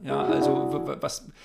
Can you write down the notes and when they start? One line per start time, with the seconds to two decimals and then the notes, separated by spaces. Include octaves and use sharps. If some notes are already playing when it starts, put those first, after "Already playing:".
0.10 G#4
0.20 F#4
0.28 E4 G#4
0.41 D4 F#4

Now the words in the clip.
Ja, also was,